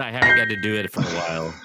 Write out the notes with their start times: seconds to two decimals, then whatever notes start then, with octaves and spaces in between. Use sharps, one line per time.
0.22 A#6
0.26 C7
0.29 G6